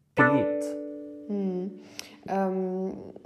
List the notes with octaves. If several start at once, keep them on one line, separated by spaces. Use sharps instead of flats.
D4 A4 B4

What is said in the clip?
gelebt. Hm. Ähm,